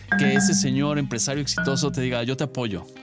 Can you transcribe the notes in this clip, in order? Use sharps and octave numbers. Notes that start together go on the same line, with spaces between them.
G3
G#3
G3
F3